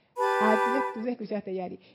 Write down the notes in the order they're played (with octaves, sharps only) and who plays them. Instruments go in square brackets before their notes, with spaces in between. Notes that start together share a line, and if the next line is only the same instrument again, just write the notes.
[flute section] G4 B4 A5 B5